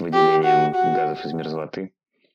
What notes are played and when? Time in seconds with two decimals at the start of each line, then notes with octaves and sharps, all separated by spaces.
0.13 G4
0.44 F#4
0.75 F#4